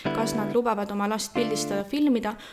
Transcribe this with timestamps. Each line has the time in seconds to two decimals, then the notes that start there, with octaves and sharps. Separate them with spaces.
0.05 D3 G3 B3 E4
1.36 D3 A3 D4 F4